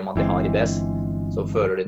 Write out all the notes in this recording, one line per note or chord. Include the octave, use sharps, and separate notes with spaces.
G1 E3 G#3 C4